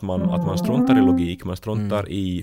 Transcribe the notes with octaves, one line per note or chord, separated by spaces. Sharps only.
G3
F3
F3
E3
F3
A3
B3
C4